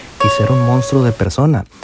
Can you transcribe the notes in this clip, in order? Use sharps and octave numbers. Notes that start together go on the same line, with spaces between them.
C#5